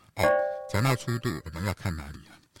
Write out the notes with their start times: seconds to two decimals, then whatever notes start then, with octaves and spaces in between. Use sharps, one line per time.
0.23 C5 D5 E5 G5 C#6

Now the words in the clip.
哦，讲到粗度，我们要看哪里啊？